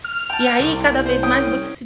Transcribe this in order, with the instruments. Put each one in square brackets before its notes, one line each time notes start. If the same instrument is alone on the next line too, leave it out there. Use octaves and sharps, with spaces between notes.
[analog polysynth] F6
[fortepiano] G5 A5
[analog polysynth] C2
[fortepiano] C5
C#4 G5 D#6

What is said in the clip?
E aí, cada vez mais você se